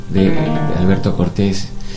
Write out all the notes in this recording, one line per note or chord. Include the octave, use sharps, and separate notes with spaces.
A3
E3
D#3
A#3
D3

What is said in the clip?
de, de Alberto Cortés,